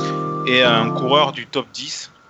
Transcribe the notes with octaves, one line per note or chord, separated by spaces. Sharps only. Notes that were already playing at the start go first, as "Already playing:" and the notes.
Already playing: D#3 G3 C4 F4 D6
D3 F3 C4 D#4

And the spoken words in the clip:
Et un coureur du top 10,